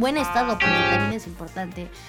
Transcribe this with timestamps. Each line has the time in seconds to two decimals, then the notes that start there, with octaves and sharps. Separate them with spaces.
0.17 F3
0.62 G#2 F3 C#4 G4